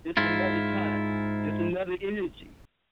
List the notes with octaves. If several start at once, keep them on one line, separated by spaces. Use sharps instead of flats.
G#2 E4 F4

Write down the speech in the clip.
it's another time. It's another energy.